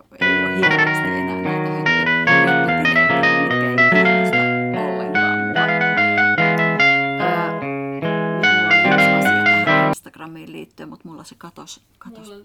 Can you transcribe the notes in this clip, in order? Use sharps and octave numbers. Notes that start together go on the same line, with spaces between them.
F#2 B4
D#3 F#3 A#4 B4
A4
A#4
F#2
D#3 F#3
E2 A#4
B4
C#3 F3 A#3 C#5
F#5
E2 F5
D#5
E5
C#3 F3 A#3
D#5
B2 D#5
E5
F#3 A3 E5
F5
B2 F5
F#3 A3
G#2 F#5
E3 G#3 B3 F#5
F5
F#5
G#2 F5
F#5
E3 G#3 B3 F5
E5
C#3 F5
E3 G#3
C#3
E3 G#3
G#2 F#5
F5
D#3 G3 C4
F#5
F5
G#2 F#5
F5
D#3 G3 C4 E5